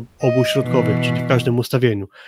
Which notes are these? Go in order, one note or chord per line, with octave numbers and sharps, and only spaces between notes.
D#5
B2 E3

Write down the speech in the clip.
obu środkowych, czyli w każdym ustawieniu.